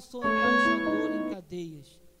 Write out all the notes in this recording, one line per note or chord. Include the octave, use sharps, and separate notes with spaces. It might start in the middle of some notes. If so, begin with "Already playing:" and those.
A3 C#5
B3
E4
D#4